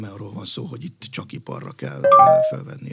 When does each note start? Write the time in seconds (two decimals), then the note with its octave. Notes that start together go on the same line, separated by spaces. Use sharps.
2.04 C#5
2.12 D6
2.19 G5
2.27 D#5